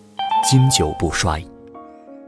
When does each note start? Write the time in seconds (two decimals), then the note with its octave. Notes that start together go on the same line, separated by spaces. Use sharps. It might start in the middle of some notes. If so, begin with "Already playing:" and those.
0.19 G5
0.31 A5
0.43 G5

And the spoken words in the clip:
经久不衰。